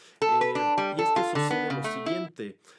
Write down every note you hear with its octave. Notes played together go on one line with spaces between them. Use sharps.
A4
B4
D4
G3
A4
F4
D3
B3
C#3
A3
E4